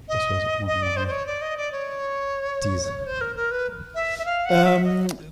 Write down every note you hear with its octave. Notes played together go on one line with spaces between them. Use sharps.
D#5
D#5
D5
C5
C5
C#5
D5
D#5
D5
C#5
C5
A#4
A#4
B4
E5
E5
F5
F#5
E5
D#5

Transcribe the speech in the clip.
Das wäre so auch noch ein Name. Dies. Ähm,